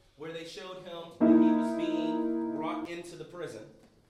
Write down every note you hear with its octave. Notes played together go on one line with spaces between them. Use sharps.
A#3 D#4 E4